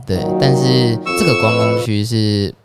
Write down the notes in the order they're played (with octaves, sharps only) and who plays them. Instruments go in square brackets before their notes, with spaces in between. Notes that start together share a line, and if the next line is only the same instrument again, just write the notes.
[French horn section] A#2 F#3 [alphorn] D#3
[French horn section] F2 [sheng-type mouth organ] C#6 E6
[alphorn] B4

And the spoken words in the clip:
对，但是这个观光区是。